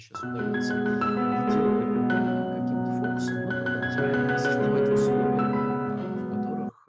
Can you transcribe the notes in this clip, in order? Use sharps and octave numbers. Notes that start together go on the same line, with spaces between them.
E6
B2 F#6
G#3 F#6
B2 G#6
G#3 F#6
G#3 F#6
G#3 E6
B3
B3
G#3
G#3
G#3
B2
F#3 F#6
C#4
B2
B2
F#3
B2
F#3 F#6
B2 F#6
G#6
C#4
C#4 F#6
B2 F#6
B2 G#6
C#3 F#6
B3 F#6
B3 F#6
C#3 F#6
G#3
C#3
G#3
B3
G#3
G#3 E6
G#3 B5
G#3 F#5
G#2
F#3
B3
G#2